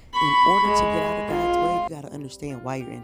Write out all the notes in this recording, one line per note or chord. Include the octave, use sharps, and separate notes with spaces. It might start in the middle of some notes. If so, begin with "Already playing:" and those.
B5 C#6
G#3
F4